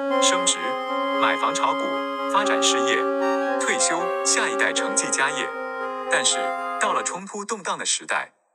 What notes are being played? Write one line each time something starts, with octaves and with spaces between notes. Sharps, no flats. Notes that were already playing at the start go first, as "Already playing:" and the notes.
Already playing: C#4
C4 C6
G#4
C4
C#4
G#4
C#4
C#4
G#4
C#4
G4
C#4
C#4
G4 A#5
G#5
C4
G5
C4
F5
E5
G4 C#5
C#4
C#4
C4 A#4
G#4
C4
C4
G#4
C4
C4 F5
G#4
C4